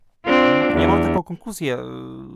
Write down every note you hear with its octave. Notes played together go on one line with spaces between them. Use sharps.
C4 D4 F4
E2